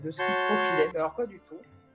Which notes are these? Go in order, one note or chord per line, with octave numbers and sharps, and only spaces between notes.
F#4 C#5 A5 C6 C#6 G6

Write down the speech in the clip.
de ce qui se profilait, mais alors pas du tout.